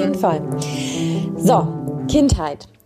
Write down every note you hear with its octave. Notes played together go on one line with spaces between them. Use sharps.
G3
F#3
D3
C3
D3
C3
E3
G3
E3
D3
C3
D3
C3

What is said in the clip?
auf jeden Fall. So, Kindheit.